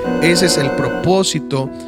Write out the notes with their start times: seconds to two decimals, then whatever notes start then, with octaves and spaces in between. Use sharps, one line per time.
0.04 F3 F#3 A#3 D4 C5 F#5 F#6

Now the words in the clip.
Ese es el propósito